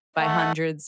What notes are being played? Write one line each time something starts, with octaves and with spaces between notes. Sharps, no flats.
A3 D#5 F#5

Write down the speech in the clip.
by hundreds